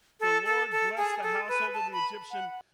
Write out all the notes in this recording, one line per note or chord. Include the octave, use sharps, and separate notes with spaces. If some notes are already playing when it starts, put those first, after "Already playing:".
A4
A4
A4
G#4
A4
B4
A5
B5
F#5